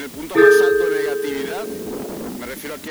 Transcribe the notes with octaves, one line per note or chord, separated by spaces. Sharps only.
E4 G#4 A4 D#6 G6 A6